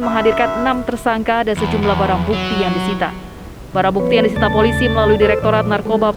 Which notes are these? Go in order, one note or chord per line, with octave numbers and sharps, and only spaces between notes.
F#2 E5
E2
E2
F#3
C#3
F3 B3 B4 C#5
D#2 C#3 A3 D5 A5 A6
A4 C5 E6
A#2 F3 D5
G#3 A4